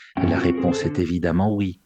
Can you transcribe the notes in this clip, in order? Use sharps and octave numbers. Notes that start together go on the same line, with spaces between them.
F#2 G3 C#4 E5 G5
C4 F4 F#4 A#4
C4 G#4 A#4
A4 C5
D3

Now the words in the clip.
la réponse est évidemment oui.